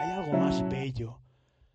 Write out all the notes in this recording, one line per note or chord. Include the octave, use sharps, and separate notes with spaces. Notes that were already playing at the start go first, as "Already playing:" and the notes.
Already playing: F#5 A5
F#3 C#4 E4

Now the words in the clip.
Hay algo más bello